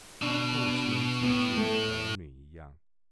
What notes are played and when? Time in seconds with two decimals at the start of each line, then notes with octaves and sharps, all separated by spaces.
0.22 B2 D4
0.56 D4
1.22 A2 B3
1.56 A3